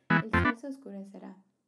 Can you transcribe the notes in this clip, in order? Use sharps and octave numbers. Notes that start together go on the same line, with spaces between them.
E3 G#3 B3
F2 A3 C4
B3 D4